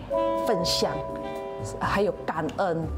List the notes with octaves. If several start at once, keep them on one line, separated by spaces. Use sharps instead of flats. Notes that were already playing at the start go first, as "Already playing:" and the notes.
C#5 E5 B5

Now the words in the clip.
分享，还有感恩。